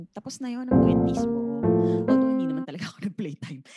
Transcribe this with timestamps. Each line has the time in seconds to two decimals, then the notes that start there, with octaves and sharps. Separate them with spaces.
0.71 C2 A#2 F3 A3 C4
1.17 A#3
1.63 A2 F3 A3
2.08 C4